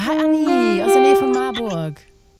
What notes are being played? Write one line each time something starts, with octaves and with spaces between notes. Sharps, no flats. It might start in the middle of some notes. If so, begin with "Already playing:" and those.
D#4
F4
G4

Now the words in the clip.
Hi Anni, aus der Nähe von Marburg.